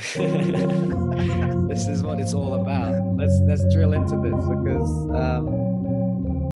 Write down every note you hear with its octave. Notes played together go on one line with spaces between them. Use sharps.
D#3 F#3 C4 F4
D#3 F#3 C4 F4
F2 C3 F3 A#3 F4
F2 C3 F3 A#3 F4
G#2 F3 A#3
G#2 F3 A#3
G#2 F#3 C4
G#2 F#3 C4
F#2 C#3 F#3
F#2 C#3 F#3
F2 C#3 G#3 C4 F4
F2 C#3 G#3 C4 F4
D#2 D#3 A#3 D#4
D#2 D#3 A#3 D#4
A#2 F#3 C4
A#2 F#3 C4
D#2 C#3 F3 C4